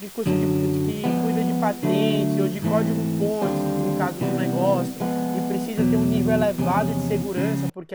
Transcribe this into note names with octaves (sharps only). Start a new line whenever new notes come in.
F#2 D3 F#3
F3 G#3 B3
D3 F#3 A3
G#2 E3 A3 C4
D#2 D3 G3 C4 F4
C3 E3 G3 B3
F3 G#3 B3
E2 B2 F#3
E2 C3 F3 G#3 C#4
C#2 C#3 F3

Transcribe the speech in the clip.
que, custa de, que cuida de patentes ou de código-fontes, no caso do negócio, e precisa ter um nível elevado de segurança, porque